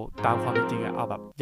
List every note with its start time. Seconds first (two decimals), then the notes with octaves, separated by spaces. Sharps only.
0.18 G#2 F3 C4
0.55 A#4